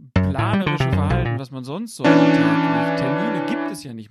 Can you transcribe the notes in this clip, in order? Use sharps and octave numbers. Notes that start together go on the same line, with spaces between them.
F#2
A2
G3
D3
C3
F#2
B1
A#2
E3 C#4 D4